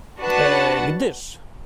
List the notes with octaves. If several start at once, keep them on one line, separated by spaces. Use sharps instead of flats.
D4 F#4 B4 F#5 A5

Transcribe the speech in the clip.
E, gdyż